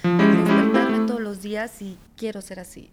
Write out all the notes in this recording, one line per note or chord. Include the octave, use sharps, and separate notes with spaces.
F3
G#3 C#4 E4 G4
F3
G#3 C#4 E4 G4
A3
C4 E4 G4
A3